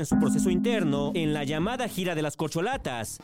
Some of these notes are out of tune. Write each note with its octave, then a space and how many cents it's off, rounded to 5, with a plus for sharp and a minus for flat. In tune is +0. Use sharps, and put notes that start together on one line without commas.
G#3 +0 C4 -30